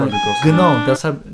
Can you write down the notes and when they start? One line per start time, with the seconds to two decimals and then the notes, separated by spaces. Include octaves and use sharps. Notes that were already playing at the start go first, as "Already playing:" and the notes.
0.11 G#5
0.48 D4